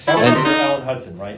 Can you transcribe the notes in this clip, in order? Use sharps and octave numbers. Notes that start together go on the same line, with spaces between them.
E4
A3
D#4
C3
D#4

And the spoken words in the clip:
That was And- under Alan Hudson, right?